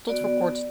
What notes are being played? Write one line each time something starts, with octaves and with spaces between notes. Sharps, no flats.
B3 F#4 D5